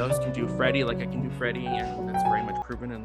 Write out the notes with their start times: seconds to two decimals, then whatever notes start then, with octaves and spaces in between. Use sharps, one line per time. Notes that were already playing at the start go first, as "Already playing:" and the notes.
0.10 C3 D5
0.37 D#3 F#3
0.64 C#3 C#5
0.91 F#3
1.18 C#3
1.44 F#3
1.66 G5
1.71 B2 F#5
1.98 F#3
2.14 G5
2.25 B2 G#5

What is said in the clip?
else can do Freddy like I can do Freddy, and that's very much proven in